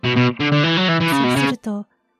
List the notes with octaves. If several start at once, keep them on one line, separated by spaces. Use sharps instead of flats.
B2
B2
D3
D3
E3
F#3
E3
E3
C#3
B2
C#3